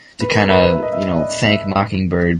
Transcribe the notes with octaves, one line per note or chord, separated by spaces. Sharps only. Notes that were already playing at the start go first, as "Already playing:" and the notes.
B4
A#4
A#4
B4
E5
D#5
E5
D5
D#5
E5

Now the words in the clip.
to kind of, you know, thank Mockingbird.